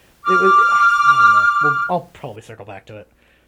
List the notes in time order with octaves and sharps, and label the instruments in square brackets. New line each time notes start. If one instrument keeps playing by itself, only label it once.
[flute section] D6 F6